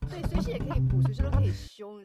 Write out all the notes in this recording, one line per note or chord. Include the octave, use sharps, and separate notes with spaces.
D3
D3
G3
E3
D3
C3
C3
E2
G2